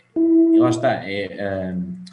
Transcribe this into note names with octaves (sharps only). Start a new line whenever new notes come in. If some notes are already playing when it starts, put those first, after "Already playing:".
E4